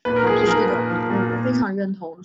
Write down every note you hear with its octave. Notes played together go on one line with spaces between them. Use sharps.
A#2 B4
A#4
F3 G#4
G#4
F3 A#4
B4
A#2
F3
A#2
A#2